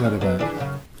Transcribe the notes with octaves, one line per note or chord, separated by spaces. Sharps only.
C#4
F#3 B3
E3 D4 G#4
F#2 C#3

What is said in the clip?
that about?